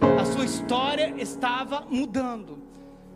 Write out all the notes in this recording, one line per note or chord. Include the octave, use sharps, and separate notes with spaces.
A#1 C#3 C#4 C5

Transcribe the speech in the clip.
a sua história estava mudando.